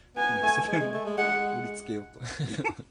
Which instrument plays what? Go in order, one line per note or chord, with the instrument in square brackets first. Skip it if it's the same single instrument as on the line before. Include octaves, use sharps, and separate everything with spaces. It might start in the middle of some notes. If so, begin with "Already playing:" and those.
[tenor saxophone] B3 [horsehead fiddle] G#5
[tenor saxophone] A3
G#3
G#3
A3
G#3
[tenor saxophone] G#3 [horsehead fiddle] F#5